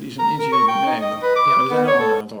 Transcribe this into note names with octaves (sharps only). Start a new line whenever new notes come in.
A#5
A#4
C#6
G5
D#4
D#5
B4
D6
B3
C#5
A4